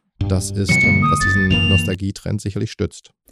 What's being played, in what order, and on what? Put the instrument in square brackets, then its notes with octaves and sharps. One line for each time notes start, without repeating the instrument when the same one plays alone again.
[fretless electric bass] G2
[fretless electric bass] B2 E3 F#3 [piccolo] C#7
[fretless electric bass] D2 G#3 A#3
[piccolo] D#6
[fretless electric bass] F#1 [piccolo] A6
[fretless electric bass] F#2 E3 A#3 [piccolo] F7